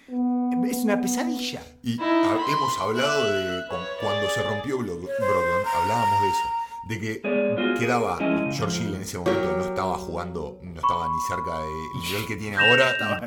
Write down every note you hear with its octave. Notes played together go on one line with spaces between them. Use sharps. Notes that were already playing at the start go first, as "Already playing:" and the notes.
B3
B3
D#4 E4
B5 C6
E5 F#6
B4 C#5
G#4 D5
C#5
C5
A#5
G#3 B3 G#4 C#5 D5
B3 F4 F#4 G#4
G#4 A#4
F3 G#3 C#4 E4 D#5 G#5
C#3
F2 G#2 F3
F#3 G4 A#4
B5 C#6
G6 A#6 E7 F7